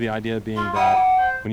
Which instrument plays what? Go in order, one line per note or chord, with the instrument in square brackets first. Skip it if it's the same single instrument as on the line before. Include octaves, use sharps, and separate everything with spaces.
[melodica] F4 [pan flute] C6
[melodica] G3 E4 D#6 [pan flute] F#5
[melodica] D6
C5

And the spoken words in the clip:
the idea being that when